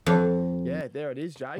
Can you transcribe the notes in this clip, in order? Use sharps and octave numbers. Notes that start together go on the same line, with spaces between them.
F2